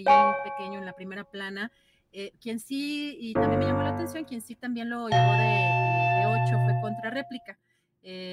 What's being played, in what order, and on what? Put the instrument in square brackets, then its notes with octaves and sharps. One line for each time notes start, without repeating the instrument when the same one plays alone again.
[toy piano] C#5 G#5 C#6
[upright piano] G1
[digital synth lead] B2 [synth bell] F5 [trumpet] A5